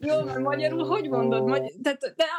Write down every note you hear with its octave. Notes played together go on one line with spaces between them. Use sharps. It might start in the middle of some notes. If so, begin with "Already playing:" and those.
C3
C3